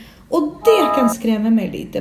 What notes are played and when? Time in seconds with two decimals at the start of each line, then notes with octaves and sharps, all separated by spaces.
0.63 E4 G#4 D#5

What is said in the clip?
Och det kan skrämma mig lite.